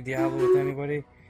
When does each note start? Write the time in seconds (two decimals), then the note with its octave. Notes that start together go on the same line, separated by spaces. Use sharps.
0.17 E4
0.39 F#4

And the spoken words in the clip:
Diablo with anybody.